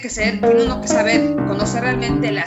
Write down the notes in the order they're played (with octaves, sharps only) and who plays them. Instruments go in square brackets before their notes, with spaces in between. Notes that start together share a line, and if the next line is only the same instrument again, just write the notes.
[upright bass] G3 [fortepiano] G#3
[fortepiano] G#1 [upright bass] A#3
[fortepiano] G#1 [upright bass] C4
[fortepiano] G#1 [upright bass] D#4
[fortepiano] D#3 [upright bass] D4
[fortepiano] C2
[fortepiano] C2 [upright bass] D4
[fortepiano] C3
[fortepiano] D3 [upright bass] D4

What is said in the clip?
que ser, tiene uno que saber, conocer realmente la